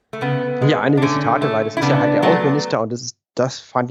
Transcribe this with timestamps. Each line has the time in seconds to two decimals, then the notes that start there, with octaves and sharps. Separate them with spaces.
0.13 A3
0.21 C#3 B3
0.62 G#3
0.97 D4
1.02 D3 A3 C#4
1.42 A3
1.77 E4
1.82 C#3 B3 D4
2.22 F#3 A3